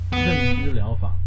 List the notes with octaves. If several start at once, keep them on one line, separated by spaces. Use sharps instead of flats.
B3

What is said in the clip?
认知疗法。